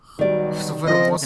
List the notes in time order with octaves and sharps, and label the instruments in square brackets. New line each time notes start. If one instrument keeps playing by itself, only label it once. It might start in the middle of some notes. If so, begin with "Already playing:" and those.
[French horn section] B2 F#3 G3 [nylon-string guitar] D#3 D5
[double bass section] F3 [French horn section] C4 [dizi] D#5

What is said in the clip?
Eso fue hermoso.